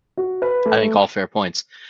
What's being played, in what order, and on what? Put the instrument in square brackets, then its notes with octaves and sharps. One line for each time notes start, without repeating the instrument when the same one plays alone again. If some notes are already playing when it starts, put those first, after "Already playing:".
[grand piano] F#4
B4
A3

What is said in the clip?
I think all fair points.